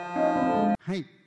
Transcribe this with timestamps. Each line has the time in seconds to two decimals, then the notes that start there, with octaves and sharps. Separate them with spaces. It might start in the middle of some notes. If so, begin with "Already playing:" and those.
Already playing: F3
0.16 C#4 D#4
0.36 C4 D4
0.47 A3
0.54 G#3